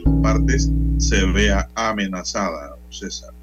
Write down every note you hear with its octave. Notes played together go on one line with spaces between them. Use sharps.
A#1 D#3 C#4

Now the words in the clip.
las partes se vea amenazada, César.